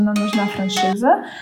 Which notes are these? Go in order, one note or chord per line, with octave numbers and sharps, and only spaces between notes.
D#5
G#4
F#4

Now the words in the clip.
нам нужна франшиза,